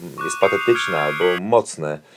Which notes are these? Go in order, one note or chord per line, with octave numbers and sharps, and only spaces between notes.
C#6 D6 F#6
C#6 D#6 G6 C7 C#7 F7
F7
F6 F#6 G#6 C#7 D7 F7
G#6 F7
B6 C#7 F#7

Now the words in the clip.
jest patetyczne, albo mocne